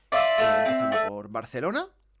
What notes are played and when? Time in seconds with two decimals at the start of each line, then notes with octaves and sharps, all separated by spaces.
0.12 F4 D5 E5
0.38 A3
0.65 C4
0.92 A3